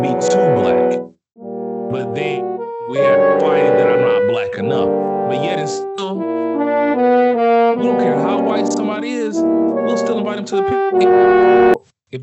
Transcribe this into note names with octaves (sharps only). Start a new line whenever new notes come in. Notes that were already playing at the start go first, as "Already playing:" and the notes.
Already playing: E2 B2 F#3
B4
B4
A#2 G3 A#3
F#4
A#4
F#2 D3 G3 C#5
B4
G2 D3 G3 A#3 A#4
G4
A#2 A#3 E4
D4
B3
A#3
B2 G3 A#3 B3
C#4
D4
D4
B2 G3 A#3 E4
C#5
G4
A#2 G3 A#3 F#4